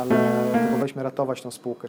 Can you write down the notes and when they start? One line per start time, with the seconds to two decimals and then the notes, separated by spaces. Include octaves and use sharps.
0.10 B2 A3
0.54 A#3